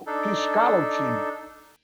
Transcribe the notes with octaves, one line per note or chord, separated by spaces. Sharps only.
D4 D#4 A4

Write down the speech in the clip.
que escala o time.